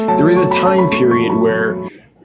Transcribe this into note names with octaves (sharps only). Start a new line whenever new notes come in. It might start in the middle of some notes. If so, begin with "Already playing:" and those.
Already playing: A3
F#3 A5
F#3 C#6
B5
C#4 A5
B5
A3 C#6
C#6
F#3
B5
F#3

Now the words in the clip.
there is a time period where